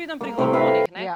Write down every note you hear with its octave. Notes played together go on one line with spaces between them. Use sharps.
A#3
A2 C3 G5 B5
A#4 B4 E5 F5